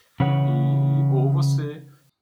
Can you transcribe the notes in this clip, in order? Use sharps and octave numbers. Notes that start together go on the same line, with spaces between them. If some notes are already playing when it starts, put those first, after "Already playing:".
C#3 E3 C#5 F#5